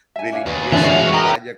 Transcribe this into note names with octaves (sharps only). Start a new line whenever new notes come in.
E5 G#5
D4 C#5 F5
D#2 B4 G#5
E3 G3 D4 F4 G#4 C#5 E5 G#5
G#3 B3 F#4 F5
C#4 D4 G4 A#4 B4 D#5